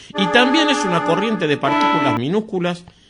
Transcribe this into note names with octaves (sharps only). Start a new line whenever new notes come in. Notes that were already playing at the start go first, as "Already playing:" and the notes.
D4 G#4 D5
D4 E4 A4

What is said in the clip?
y también es una corriente de partículas minúsculas